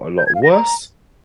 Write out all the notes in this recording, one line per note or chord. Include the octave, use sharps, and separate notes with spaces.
G6
G#6
F5
A#6
A#5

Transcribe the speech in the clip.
a lot worse.